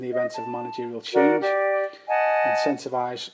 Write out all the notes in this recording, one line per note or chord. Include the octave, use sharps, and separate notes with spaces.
D#5
A5
F#4 A#4 D5
G4 D5
D#5 F#5 G#5 A5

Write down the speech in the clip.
the event of managerial change incentivise